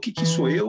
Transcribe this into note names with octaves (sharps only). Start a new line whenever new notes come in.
E3